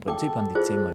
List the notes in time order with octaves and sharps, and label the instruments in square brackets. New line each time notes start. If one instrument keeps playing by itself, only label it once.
[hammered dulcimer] A4 [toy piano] G5 D6
[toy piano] F4 G#4 C5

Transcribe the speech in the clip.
Prinzip haben die zehnmal